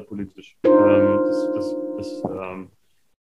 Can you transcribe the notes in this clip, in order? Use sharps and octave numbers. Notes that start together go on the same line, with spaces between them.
D4 D#4 F4 A#4 C5